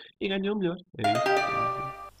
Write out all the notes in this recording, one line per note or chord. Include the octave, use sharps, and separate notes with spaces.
F5
D#5
G4
D5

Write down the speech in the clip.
e ganhou melhor. É isso.